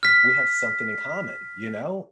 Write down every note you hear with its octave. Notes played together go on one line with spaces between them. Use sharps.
F6 B6